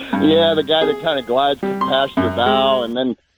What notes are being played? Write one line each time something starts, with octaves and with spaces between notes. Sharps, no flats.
G2
G#4
G3
C6
F#2
G#3